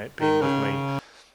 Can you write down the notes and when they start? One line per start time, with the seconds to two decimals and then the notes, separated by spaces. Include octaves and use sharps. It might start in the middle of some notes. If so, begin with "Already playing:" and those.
0.21 D#3
0.41 C#3